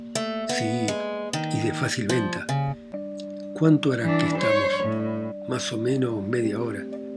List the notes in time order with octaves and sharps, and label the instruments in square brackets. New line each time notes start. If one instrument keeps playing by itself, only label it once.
[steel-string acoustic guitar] A3
B3
G#3
D#3
F3
C#3
[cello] E3 D4
C5 C#5
A2